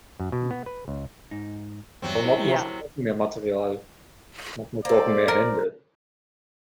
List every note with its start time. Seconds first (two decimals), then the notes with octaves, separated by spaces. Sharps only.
0.20 F#2
0.32 B2
0.51 B3
0.66 B4
0.88 C#2
1.31 G#2 D#4
2.02 E2 G2 C3 F#3 C4
2.23 E4 A#4 C#5
4.85 A#3 A4 C5 D5
5.28 A#4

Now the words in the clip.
Hm. Aber Mockmosch Ja. brauchen mehr Material. Mockmosch brauchen mehr Hände.